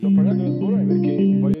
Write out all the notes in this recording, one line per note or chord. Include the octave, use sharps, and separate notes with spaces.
G3
C3
F4
D4
G3
C3
F4
D4
G3
C3